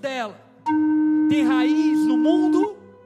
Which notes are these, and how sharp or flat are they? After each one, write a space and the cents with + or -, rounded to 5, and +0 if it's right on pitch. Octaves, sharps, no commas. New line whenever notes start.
D#4 -20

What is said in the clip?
dela tem raiz no mundo